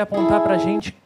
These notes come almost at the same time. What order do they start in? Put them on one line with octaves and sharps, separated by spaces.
G#4 E4 A4